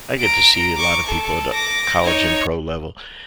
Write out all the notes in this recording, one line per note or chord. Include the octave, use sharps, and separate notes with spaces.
A#5 D7
C#6 D6
A4
D6 A#6
D#4 C#5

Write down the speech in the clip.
I get to see a lot of people at a college and pro level,